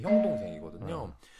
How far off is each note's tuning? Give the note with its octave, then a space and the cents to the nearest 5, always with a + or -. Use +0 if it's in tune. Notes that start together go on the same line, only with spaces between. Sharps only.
A3 +0 D#5 -20 A#5 +0